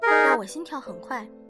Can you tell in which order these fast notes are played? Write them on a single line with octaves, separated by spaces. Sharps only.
A#4 G#4 D#4